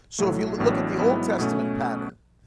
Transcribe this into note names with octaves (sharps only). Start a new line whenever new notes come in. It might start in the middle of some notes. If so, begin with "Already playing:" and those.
B1 A2 F#3 A3
A1 A2 F#3 B3 D4
G#2 F#3 B3 E4
B2 A3 C#4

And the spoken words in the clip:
So if you look at the Old Testament pattern,